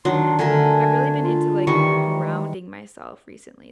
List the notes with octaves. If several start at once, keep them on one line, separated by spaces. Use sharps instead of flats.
D#3 F#3 D4 C6
D3 A3 A#4 G#5
F4
D#3 E3 G3 C#6
G#3